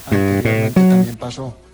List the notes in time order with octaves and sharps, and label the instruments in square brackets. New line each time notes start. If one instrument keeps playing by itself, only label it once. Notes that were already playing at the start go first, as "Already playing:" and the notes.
[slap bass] G2
A2
F#3